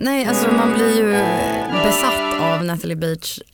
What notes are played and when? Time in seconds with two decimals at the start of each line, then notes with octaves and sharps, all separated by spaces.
0.23 B2 G#3 B3 C#4
1.11 A2 B3 G#5 A5
1.72 G3 D4 D5 E5 B5 F6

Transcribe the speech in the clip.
Nej, alltså man blir ju eh, besatt av Natalie Beach.